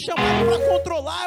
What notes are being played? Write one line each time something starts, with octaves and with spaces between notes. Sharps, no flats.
B2 G#3 B3 G#4
A#4
C#5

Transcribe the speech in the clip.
chamado para controlar,